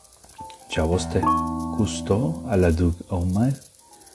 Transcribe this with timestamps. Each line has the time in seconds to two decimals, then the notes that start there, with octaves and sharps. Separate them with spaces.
0.92 E2
1.23 D#4 A5 C#6